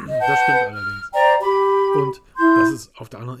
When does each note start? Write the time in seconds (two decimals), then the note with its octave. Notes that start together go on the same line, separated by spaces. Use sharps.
0.06 D#5
0.20 B4 F#5 A5 G6
0.72 F6
1.14 C5 D5 G5 A#5
1.40 G4 B5
2.37 E4 C6 G6